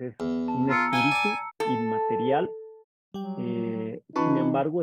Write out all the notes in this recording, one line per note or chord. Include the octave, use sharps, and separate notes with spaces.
E2
A5
F4 A#5 E6 C#7
D#4 F4 G#5
D5 D6
A4
F#3 G3 G5
E3 C#4 D#4 F4 B4 A5 C#6